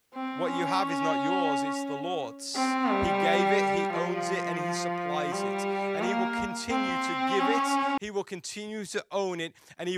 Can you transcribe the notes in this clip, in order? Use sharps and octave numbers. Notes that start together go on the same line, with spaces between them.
C4
C#4
C4
G3
F3
G3
A#3
C4
C#4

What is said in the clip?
what you have is not yours, it's the Lord's. He gave it, He owns it, and He supplies it. And He will continue to give it, He will continue to own it, and He